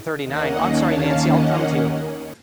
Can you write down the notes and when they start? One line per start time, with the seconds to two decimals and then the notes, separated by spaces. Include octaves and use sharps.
0.23 D#2 D#3 A#3 C#4 D#5 F#5
0.72 F5 A5
1.21 D#5 F#5